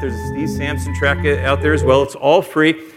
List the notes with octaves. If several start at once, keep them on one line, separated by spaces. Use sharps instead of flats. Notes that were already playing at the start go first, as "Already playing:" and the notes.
Already playing: E2 A5
G#3
C3
C3
F2
F2
F2 B5
F3
F2 A5
F2
F2
G#4
D3 A4
B4